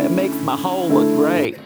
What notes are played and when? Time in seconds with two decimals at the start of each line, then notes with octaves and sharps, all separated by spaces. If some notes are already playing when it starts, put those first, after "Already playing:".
Already playing: D3 A3 C#4 E4
0.89 D3 A3 E4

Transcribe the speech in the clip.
it makes my whole look great.